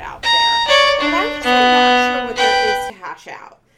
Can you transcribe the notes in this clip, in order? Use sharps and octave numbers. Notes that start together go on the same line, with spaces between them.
A#5
C#5 D5
D4
B3
B4 G5